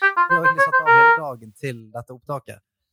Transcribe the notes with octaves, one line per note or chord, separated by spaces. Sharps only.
G4
F4
C5
C5
C#5
C5
A#4